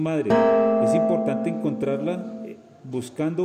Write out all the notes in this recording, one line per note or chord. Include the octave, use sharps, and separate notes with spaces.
A3 A#3 C4 G#4 E5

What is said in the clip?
madre. Es importante encontrarla eh, buscando